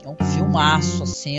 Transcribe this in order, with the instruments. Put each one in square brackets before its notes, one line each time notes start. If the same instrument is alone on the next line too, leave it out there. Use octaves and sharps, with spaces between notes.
[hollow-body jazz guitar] F#2 [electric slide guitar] D3
[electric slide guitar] F3